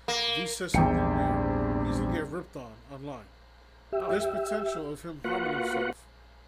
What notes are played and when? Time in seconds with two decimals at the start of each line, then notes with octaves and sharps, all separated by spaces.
0.08 A#3
0.74 A#1 E2 G#2 G3 C4 D4 G5 C#7
3.92 G4 E5
5.24 A#3 F4 F#4 B4 F#5